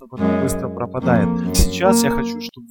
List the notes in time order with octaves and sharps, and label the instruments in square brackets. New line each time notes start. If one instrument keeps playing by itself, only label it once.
[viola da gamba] F#2 [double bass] G#3
[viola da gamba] F2 [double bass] A#3
[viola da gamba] F#2
[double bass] A#3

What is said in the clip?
но потом быстро пропадает. Сейчас я хочу, чтобы